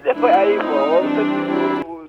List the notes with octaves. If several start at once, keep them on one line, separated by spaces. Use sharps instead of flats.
F3 A3 C4 D4 E4
D#4
E3 G3 C4 D4
D4 E4